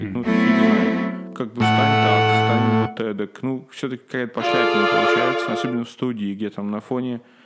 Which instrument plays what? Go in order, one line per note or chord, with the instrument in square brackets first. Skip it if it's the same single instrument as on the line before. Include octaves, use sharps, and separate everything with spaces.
[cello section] F#3 A3 B3 C4 E4
[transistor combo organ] A2 [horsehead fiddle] A3 F#5
[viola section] F4 G#4 A4 D5 F5